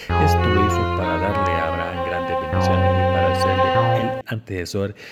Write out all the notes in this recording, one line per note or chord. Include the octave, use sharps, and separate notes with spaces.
F2 G#4
F#4
F4
D#4
C#4
C4
F#2 C4
A#2